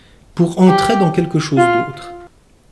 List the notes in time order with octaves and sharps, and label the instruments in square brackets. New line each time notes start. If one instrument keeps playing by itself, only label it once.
[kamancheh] G4
F4